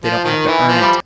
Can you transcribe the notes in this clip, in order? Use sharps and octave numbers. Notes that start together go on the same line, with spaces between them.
F3
D#3
E3
F3
G3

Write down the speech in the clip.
they don't have to earn it.